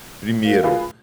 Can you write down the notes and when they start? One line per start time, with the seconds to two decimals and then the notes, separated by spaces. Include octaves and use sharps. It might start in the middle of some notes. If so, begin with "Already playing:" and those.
0.45 F#4 A#4 F5
0.63 F4 G#4 B4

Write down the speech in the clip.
Primeiro,